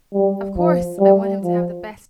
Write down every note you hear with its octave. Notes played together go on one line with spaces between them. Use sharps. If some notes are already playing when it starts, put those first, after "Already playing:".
G3
F3
G3
F3